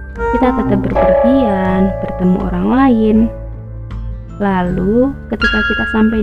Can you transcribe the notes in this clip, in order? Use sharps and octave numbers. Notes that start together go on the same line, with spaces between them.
A#4
C4
B2
C#5 D5 E5 G#5
F6 G#6